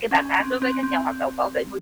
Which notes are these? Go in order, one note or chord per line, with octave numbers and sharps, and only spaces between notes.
C#4
C4
C4
C4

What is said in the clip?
cái bản án đối với các nhà hoạt động bảo vệ môi